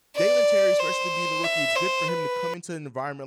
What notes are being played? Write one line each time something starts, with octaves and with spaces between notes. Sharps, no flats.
D5
C5
E5
C5
B4